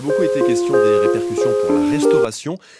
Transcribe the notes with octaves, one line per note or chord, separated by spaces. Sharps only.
G#4 C5
F4
G#4 C5
F4
G#4 C5
D4
G4 A#4